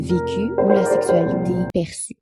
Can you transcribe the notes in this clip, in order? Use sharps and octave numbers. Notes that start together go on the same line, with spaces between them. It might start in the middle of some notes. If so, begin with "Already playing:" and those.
Already playing: F1 F2 C3 F3
A#4
A#4
C5
C5
A#4
D5
C5
C5
C2 A#2 F3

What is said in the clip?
vécue ou la sexualité perçue.